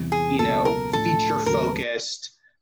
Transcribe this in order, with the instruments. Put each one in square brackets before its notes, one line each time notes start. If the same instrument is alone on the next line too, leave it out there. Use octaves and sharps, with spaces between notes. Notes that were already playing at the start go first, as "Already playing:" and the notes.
Already playing: [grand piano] E2 C3 E3 G3 C4
[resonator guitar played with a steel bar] G#4
[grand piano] C#2 B2 F#3 A#3 [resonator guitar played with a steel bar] A4
[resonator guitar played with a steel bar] A#4
[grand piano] A2 F3 A3 D4 [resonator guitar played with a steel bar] A4
[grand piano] D#2 C#3 F#3 A3 [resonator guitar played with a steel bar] A#4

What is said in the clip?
you know, feature focused.